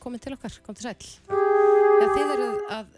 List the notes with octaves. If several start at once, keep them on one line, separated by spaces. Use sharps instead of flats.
G4 G#4